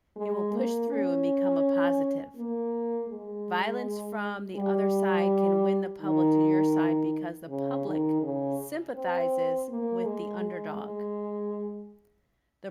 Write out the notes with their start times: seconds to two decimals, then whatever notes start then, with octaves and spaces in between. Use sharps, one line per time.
0.16 G#3
0.53 A#3
0.90 C#4
2.36 A#3
3.09 G#3
4.56 G3
6.01 D#3
7.48 C#3
7.85 D#3
8.22 C#3
8.95 C4
9.69 A#3
10.05 G#3
10.41 G#3
10.78 G#3